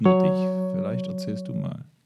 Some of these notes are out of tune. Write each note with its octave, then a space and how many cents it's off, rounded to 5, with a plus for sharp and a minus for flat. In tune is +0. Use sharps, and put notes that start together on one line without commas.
F#3 +0 C#5 +10